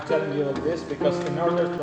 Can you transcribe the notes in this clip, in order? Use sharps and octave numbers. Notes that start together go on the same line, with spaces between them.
G3 A#4
E2
F3
F3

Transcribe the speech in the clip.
telling you all this? Because in order to